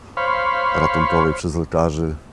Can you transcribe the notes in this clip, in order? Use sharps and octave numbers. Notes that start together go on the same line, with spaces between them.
C5 C#5 F5 B5